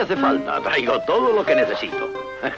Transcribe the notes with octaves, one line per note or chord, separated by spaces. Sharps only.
C#4
G#3
A#4
E5
G4
D#5
C5
G4
C5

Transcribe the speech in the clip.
hace falta. Traigo todo lo que necesito.